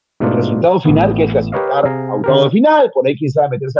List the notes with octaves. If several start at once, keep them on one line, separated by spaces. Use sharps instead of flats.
G#2 B2 A3 D4 D#4 F4
A1 A3 B3
G4 A#4 B4 C#5 D#5 F5
C3 G#4 F5 A#5
D3 G4 A#4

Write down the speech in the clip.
el resultado final, que es clasificar a octavo de final, por ahí quién sabe meterse